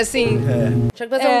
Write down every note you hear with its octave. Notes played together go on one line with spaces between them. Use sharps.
A#4
A#2 G#4
A#2
A#2
A#2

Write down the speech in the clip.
assim. É. Tinha que fazer É.